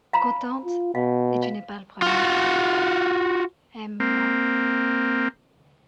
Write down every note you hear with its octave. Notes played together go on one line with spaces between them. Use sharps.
F5 A#5 B5
F4
B2 F5
F5
F4 F#4
A#3 C4